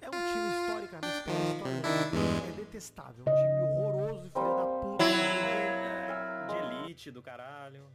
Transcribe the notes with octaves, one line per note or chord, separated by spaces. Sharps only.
F4
D4 G5
D#3 F3
C3
D#3 D4 E4
E2 G2 G#3
C#3 D#5
G3 A#3 C4
F#3 E4
A#3
E5 F5 G#5
G#3